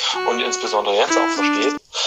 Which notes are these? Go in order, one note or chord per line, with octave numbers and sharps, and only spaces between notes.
F#4
E4
D4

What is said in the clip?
und insbesondere jetzt auch versteht